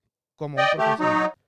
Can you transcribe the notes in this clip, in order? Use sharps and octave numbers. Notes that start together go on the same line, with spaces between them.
D5 D#5 G5
A3 G4
F#3 D#4